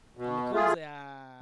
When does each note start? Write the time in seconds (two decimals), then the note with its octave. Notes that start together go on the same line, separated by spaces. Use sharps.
0.17 B2
0.52 A3 F4 G#4